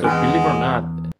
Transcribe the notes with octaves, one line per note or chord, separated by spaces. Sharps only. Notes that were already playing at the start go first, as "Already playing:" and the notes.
E2 G#3 C#4 B4 F#5 G#5